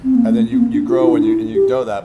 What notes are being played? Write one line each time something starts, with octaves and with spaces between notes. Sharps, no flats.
C4
A#3
A3
C4
A#3
D4
F4
E4
D4
E4
G4